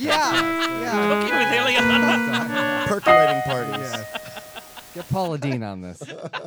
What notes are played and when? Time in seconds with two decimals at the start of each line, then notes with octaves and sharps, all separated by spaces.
0.23 E4
0.89 G#3
1.29 B4 G#5
1.75 A#3 B4
2.48 D4 C#5
3.06 D#5 F#5 D#6 C7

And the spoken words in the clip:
Yeah, Yes, there you yeah. go. cooking with Illeana. Percolating parties. Yes. Get Paula Deen on this.